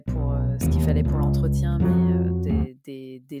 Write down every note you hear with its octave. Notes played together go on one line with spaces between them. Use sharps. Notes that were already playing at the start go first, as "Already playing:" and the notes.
B1
E1 D#2
C#2
F2 F3 F#3
D2